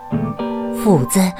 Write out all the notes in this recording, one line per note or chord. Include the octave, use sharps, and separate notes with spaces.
D#2 A#2 C#3 G#3 A3
A#3 G4 A#4 B4 D5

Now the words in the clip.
斧子